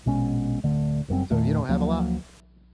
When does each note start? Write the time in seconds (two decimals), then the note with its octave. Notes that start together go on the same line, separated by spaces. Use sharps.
0.06 A#1 B2 G#3 C#4
0.63 D1 D3 A3
1.08 F#1 F#2 G3 C4
1.31 E2 A#2 D#3 A3
1.69 D2 F3 F#3 A#3